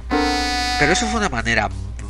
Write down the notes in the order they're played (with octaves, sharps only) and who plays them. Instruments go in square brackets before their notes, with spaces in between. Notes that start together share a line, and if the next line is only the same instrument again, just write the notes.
[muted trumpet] B3 [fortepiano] C4 A4 A#4 [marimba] D4 [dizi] F#5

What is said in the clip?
Pero eso es una manera